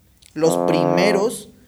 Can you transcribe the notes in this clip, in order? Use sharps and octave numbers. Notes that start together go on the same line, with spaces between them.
F2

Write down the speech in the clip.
Los primeros,